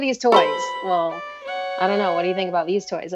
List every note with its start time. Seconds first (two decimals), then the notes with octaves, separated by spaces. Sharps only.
0.32 A4 B4 C5 B5
1.09 D5
1.43 C#5 F#5